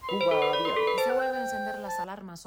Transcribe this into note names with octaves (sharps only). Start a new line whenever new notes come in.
C6
B4 B5
C5
A4
B4
D5 B5
B4 C6
A4
B5
B4
C5 A5
F#5
G5
G5
A5